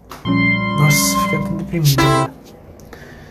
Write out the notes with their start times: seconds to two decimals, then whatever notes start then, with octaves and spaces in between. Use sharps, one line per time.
0.25 A#2 F3 G3 C#4 C6
1.98 E4 G4 A4 D5 C6